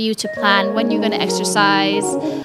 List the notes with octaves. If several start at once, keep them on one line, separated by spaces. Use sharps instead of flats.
D#5
A#3 C#5
D#5
C#5
G#3 C#4
D#4
G#4
F#3 G#4
A#4
D#3
C#3 A#4
F#4
C#4
D#4